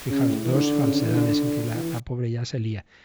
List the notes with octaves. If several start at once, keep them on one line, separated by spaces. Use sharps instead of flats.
C#3
A2
E3
D3
C#3
D3
E3
D3
D3
E3